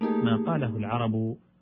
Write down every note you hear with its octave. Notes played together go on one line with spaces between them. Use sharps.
A3 A#3 D#4 G4 G#4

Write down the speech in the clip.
ما قاله العرب